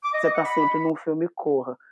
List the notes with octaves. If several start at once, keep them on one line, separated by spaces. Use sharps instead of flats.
D6
D#5
D#5
F#5
B5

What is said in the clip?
Você tá sempre num filme corra.